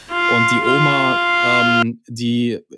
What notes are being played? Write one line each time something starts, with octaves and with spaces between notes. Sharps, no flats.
F4
F4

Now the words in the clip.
und die Oma ähm, die